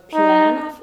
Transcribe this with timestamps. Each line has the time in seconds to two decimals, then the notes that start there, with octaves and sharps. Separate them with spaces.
0.14 D#4